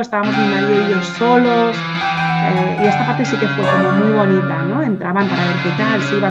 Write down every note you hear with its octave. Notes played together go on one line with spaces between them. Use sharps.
C3
C#3 G5
F3
F3
F3
E3
F3
E3 G5
G5
F#5
G#5
F#5
D3 G5
C#3
C#5
D5
B2
C3
C#3
D3
C3
C#3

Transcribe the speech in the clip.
estábamos mi marido y yo solos. Eh, y esta parte sí que fue como muy bonita, ¿no? Entraban para ver qué tal, si iba